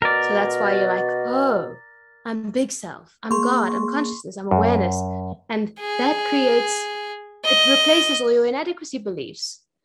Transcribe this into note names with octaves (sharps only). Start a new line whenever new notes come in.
B2 A#4 D5
A#3 G#4 C6 C#6
F#2
G#4
D#5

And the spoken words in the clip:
so that's why you're like oh i'm big self i'm god i'm consciousness i'm awareness and that creates it replaces all your inadequacy beliefs